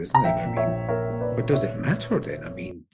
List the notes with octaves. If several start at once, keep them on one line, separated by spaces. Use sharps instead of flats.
A#5
A#1 E5 G5
A#2
C#5 E5
A#1
A#3 A#4 C#5
A#3
B4 D5
A#2
C#5 E5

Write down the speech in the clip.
isn't it? I mean, but does it matter then? I mean,